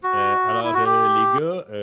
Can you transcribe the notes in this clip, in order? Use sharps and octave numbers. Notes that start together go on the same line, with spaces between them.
F#4
E4
F#4
G4